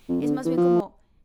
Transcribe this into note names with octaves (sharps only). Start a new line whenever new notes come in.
F2
D3
E3
F3